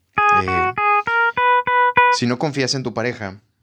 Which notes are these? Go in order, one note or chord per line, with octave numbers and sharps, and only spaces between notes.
G#4
F#4
G#4
A#4
B4
B4
B4